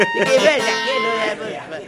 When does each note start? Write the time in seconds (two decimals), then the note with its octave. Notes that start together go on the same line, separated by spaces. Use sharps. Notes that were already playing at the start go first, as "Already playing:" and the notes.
Already playing: A#5
0.26 A3 C4
0.37 G3 A#3
0.59 A3 C4 A#5
0.92 C6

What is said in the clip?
كيفاش احكي له يا